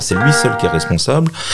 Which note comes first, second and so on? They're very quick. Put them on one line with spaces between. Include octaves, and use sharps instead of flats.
A#4 G4 A#3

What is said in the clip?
C'est lui seul qui est responsable.